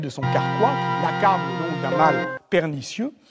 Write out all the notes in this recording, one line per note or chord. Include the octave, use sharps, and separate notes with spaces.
C3 F3 A#4 G5 B5
C#2 D#4 C5 F5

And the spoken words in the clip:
de son carquois, qui l'accable donc d'un mal pernicieux.